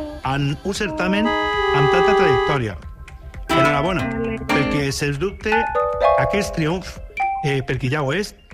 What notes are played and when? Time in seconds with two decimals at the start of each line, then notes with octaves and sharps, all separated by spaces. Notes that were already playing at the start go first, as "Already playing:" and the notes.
0.86 D#4
1.25 G#4 B5
1.57 G4
3.49 E3 B3 E4 G4
3.65 B3
3.99 C3
4.49 A#3 C4 D4 D5
5.52 G#5 A5 F#6 A6 D#7
5.75 B4 D5 D#6
6.01 C5 D5 E5 F5 G#5 C#6
7.17 G5 D7